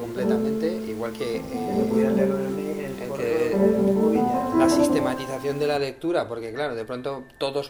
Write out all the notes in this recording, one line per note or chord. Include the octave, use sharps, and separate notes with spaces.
G3
A3
C4
B3
G3
A3
A3
G3
G3
A3
G3
A3
B3
C4
E4
C4
D4
C4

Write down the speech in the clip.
completamente, igual que... eh, que pudieras leerlo en el, correo, en móvil ya la sistematización de la lectura, porque claro, de pronto todos